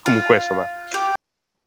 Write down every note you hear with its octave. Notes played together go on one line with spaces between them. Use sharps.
F4
G4